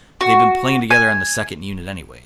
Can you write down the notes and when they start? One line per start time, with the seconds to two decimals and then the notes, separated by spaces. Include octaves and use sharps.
0.21 F#4
0.91 G#5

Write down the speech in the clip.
they've been playing together on the second unit anyway.